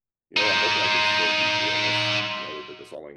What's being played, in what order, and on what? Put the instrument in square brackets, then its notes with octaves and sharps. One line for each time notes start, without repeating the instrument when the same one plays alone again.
[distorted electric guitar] D#4 C5